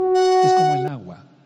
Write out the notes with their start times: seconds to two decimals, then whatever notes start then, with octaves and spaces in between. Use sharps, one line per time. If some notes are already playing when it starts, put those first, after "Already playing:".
Already playing: F#4
0.15 F#5